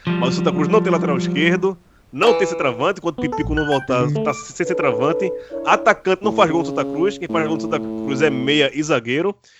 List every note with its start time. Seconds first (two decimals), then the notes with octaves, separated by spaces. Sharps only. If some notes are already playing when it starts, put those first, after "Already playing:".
0.07 F3 G3
2.23 D#3 E3
3.18 B3
3.32 A4
3.44 A#1
3.57 F#6
3.72 G5
3.89 C3
4.00 D3
4.15 A3
4.29 D6
4.63 C#4 D#4 A4 B4
5.51 D4 E4 A#4 C#5
6.23 A2
6.49 C#3
7.29 A2